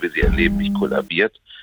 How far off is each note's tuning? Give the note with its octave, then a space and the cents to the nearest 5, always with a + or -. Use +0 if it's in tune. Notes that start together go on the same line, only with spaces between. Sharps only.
G3 +40 D#4 +45